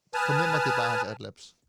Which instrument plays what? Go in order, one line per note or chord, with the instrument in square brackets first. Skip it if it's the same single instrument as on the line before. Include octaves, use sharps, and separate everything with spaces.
[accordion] B4 G#5 A5 D#6 F6